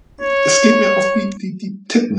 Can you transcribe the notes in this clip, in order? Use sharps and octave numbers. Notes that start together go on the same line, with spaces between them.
C#5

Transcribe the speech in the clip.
Es geht mir auf die, die, die Titten.